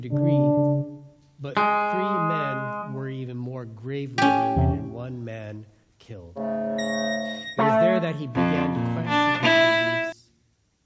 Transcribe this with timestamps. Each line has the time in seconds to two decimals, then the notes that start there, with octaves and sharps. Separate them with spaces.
0.12 C#3 D4
0.57 C#3
1.57 G#3
4.18 C#4 G4
4.56 E2 C3
6.36 G#2 C#3 A3
6.78 A#6
7.59 A3
8.35 F2
8.74 A#2
9.09 D4
9.44 E4